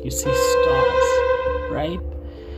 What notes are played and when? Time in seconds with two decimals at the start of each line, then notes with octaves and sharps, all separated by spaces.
0.23 B4 C5